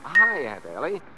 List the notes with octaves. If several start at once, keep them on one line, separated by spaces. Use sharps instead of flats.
A#6